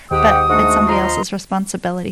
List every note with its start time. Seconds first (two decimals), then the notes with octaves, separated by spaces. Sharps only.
0.11 D#2 G#2 G4 F#5 G5 D#6
0.49 G#2 A3 D4 F#4
0.88 F3 D#5 A#5 C6